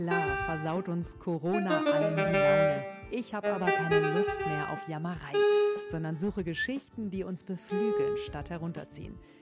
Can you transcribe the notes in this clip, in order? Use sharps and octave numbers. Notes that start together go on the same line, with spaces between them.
G4
F4
D#4
D4
G#3
G3
G3
G#3
G4
G#4
G4
G#4
G4
G4
G#4
G#4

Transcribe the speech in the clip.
Klar versaut uns Corona allen die Laune. Ich habe aber keine Lust mehr auf Jammerei, sondern suche Geschichten, die uns beflügeln statt herunterziehen.